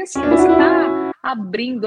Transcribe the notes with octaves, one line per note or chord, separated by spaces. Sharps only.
C#4
D4
E4
F#4
E4
C#4